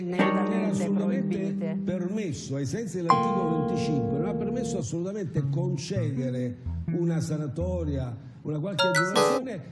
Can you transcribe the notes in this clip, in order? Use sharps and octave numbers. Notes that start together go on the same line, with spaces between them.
G3 D4 D#4 A#4 C#5
C#2 F3 A3 A#3 G5 C6
C#3
A#2
B3
E2
E3
E2
C#5 A#5 F6
E6 F#6 B6
D3 G4 G#4 B4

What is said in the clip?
non era assolutamente proibite. permesso, ai sensi dell'articolo 25, non ha permesso assolutamente concedere una sanatoria una qualche agevolazione